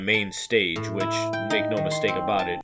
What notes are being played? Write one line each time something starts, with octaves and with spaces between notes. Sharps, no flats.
A5
A2
E4
G5
D#4
D#3
C6
C4
A5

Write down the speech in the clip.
main stage, which make no mistake about it,